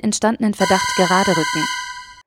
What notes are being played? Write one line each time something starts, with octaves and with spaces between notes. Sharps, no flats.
B5 F#6 G6 C7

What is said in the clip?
entstandenen Verdacht gerade rücken.